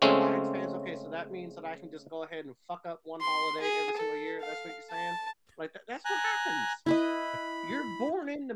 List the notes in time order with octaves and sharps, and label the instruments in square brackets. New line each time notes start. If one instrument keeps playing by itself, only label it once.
[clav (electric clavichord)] C#3 G#3 A3 C4 C#4
[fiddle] C6
G#4
A4
F5
A5
[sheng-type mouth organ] G#5 A#5 F#6
[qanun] E4 B4 D#5 [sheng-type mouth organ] B5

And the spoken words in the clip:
we're Lions fans. Okay, so that means that I can just go ahead and fuck up one holiday every single year. That's what you're saying? Like that, that's what happens. You're born into